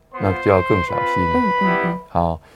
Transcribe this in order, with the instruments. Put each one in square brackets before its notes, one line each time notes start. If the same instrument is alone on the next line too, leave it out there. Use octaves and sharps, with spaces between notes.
[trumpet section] B3 F4 C5 C6
C4 F4 B4 B5
G3 B3 E4 G4